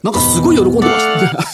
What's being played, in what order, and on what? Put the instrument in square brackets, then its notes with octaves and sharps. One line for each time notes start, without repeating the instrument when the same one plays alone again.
[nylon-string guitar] E2 G#2 B2 [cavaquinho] B5
[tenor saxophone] A3 [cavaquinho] D5 [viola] F5 F#5